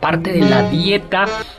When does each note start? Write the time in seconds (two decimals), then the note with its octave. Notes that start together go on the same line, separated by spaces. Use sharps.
0.10 E3
0.25 F#3
0.42 G#3
0.73 E3
1.27 A3